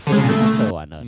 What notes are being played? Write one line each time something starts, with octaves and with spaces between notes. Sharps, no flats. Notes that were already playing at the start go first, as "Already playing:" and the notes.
D3
G#3
C#3
A#2
A3